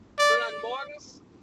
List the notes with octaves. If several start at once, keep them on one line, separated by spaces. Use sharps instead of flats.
D5